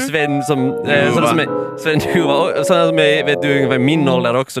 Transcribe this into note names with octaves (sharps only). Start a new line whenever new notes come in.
D5 F#5
A#4
A2 E3 A3 B3
C3 D#4 E6
D4 G#4 B4 C5
C#2
C#5
F2
F3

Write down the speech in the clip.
Sven som, eh, sådana som är, Sven Duva, och sådana som är vet du, ungefär min ålder också.